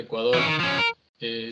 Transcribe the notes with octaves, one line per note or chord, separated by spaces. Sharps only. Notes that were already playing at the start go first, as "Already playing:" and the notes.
E3 C#4
D#3
F3 C#4
A#4